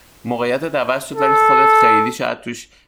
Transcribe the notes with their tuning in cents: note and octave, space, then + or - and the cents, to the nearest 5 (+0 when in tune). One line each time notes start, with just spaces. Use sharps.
A4 -10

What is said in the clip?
موقعیت عوض شد ولی خودت خیلی شاید توش